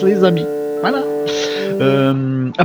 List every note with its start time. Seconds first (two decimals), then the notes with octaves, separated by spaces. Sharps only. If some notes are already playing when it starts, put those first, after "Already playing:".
Already playing: D3
1.54 G3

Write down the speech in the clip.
les amis. Voilà. ah